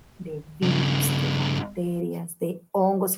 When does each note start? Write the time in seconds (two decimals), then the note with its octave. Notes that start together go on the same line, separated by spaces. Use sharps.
0.62 G2 C#3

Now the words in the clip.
de virus, de bacterias, de hongos.